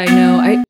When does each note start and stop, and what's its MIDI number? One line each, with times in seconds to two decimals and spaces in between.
0.07 0.60 59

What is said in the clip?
I know. I,